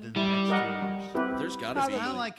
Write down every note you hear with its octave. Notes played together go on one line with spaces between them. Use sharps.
G3 E4
G4 A#4 D#5 F#5
G3
C4 E4 G4 B4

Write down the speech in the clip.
mm-hmm. in the next two years. There's got to be Kind of like